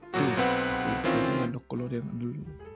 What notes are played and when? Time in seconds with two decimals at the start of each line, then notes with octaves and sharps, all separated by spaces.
0.14 G1 A#2 F#3 F#4
0.37 B1 C4 B4 F#5
1.04 D#3 E3 C4 C#4 F4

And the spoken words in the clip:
Sí, sí, esos eran los colores.